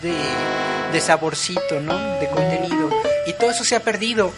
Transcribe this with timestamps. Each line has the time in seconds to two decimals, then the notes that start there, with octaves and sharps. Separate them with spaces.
0.10 G#2 B2 D#3 C4 E4 F#4
1.57 C#5
1.90 C#4
2.37 F#3
2.71 D#4
2.91 A4
3.04 D5
3.40 F5